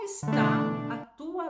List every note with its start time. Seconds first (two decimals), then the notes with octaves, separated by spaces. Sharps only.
0.23 D3
0.28 A3
0.33 D4
0.37 B2
0.42 E3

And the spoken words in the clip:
está a tua